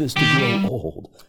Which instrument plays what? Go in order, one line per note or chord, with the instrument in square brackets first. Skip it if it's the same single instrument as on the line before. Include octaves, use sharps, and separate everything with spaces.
[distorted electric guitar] D#3 [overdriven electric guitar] G4
[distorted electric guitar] G3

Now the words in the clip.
is to grow old.